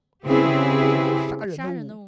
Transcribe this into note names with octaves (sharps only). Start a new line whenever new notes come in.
C#3 C4 E4 G4 G#4 B4